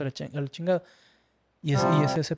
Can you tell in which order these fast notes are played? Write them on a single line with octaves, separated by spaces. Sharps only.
G3 F3 C3